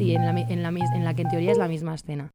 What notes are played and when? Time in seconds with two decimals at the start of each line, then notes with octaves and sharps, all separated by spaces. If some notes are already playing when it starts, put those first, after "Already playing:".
Already playing: A#2
0.16 G5
0.81 B2 G#5
1.25 G5
1.48 A#4